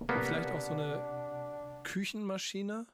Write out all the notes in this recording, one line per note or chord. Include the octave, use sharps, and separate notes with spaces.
C3 A#3 B3 D4 F#5 B6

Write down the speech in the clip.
vielleicht auch so eine Küchenmaschine